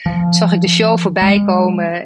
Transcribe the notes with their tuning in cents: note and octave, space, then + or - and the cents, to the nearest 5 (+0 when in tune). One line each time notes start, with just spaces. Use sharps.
F3 -15
G#3 -40